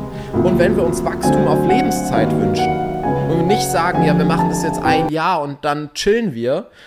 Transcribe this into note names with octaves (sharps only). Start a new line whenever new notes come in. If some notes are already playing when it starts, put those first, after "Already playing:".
Already playing: C#2 C3 E3 G#3
D2 C3 F3 A#3
F#2 D3 F#3 A3 C4 G#5
F#5
G2 D#3 F#3 A#3 F5
F#5
C#2 C#3 F#3 B3 G#5
F#5
F1 F2 D3 G#5
A5
C3 E3 G5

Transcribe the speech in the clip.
Und wenn wir uns Wachstum auf Lebenszeit wünschen und nicht sagen, ja, wir machen das jetzt ein Jahr und dann chillen wir